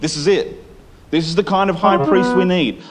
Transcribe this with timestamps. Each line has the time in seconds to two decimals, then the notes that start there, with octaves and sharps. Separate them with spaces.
1.83 G#3
1.90 F4
1.98 C#3
2.06 D#4
2.14 B3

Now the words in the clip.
This is it. This is the kind of high priest we need